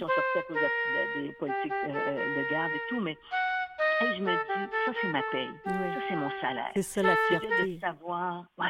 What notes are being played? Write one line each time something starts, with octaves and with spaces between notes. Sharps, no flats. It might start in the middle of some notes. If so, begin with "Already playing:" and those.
C5
A#4
G4
G4
A4
A#4
F#5
D#5
A4
G4
A4
A#4
A4
G4
A4
A#4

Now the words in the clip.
sont sorties à cause des politiques de garde et tout, mais et je me dis, ça c'est ma paye, ça c'est mon salaire. C'est ça la fierté. de savoir